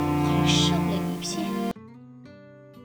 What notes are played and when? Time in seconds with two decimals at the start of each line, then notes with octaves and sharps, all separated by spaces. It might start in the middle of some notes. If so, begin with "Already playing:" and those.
Already playing: F2 D3 F3
1.26 G3 A#3 F4